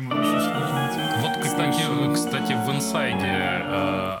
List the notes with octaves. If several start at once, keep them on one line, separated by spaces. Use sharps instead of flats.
E3 A3 D4 D5
D#5
E5
F5
D#3 F#3 A#3 F#5
G#5
D#3 F#3 A#3 G5
G5
F3 A#3 D4 F#5
F3 A#3 D4
F#3 A3 C#4 F#5
F#3 A3 C#4
C#3 F#3 A#3 D4 G#5
G5
F#5
F5
C#3 F#3 A#3 D4